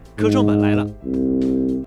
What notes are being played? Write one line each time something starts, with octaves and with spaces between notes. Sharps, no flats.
G#2
C2